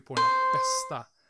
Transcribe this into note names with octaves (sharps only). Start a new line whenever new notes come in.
C5